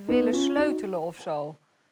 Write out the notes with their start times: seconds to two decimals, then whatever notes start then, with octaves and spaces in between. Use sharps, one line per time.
0.08 B3 D#4
0.33 C#4 F4
0.57 D#4 F#4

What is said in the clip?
willen sleutelen of zo?